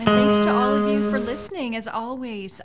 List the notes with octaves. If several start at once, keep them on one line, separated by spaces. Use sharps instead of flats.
G#3